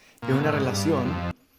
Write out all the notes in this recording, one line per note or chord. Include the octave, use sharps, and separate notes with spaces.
A#2
B2
A2
G#2
G2
F2